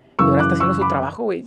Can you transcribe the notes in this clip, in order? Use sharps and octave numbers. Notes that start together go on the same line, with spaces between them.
F#2 C#3 E3 C#6 E6
D6 F#6
C#6 E6
B5 D6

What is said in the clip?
Y ahora está haciendo su trabajo, güey.